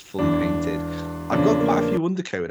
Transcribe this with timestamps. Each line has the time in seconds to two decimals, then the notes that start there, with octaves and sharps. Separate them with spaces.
0.18 E1 E2 E3 D4
1.32 E2 C#3 F3 D4
1.60 A#3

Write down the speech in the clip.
fully painted. I've got quite a few undercoated.